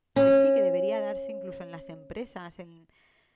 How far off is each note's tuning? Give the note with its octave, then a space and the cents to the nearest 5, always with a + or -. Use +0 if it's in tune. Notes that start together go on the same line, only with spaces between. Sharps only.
C#4 -25